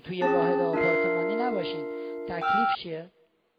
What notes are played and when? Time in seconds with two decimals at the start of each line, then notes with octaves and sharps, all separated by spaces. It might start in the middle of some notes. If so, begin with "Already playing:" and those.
0.21 C4 C#4 G#4 A5 A6
0.73 D4 F4 A#4 E5 C7
2.41 G5 E6 F6